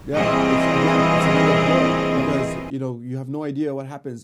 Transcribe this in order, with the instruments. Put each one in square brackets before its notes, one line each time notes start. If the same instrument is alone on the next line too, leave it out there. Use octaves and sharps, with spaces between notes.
[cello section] G2 A#2 E3 C4 G#4 D#5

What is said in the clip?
Yeah, it's again, it's Ugh. another blur because you know you have no idea what happens.